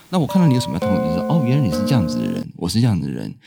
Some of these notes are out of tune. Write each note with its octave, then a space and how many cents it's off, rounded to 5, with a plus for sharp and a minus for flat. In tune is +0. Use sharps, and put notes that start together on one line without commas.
D5 +0 B5 -45
A3 +0 C5 +0 F#5 +0
A#3 +0 D4 +30 C5 +0